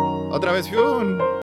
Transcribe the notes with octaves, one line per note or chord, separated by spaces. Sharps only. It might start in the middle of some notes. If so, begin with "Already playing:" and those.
Already playing: F#2 D#3 F#3 C#4 A#5
A#4
C5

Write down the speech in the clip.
Otra vez, fium.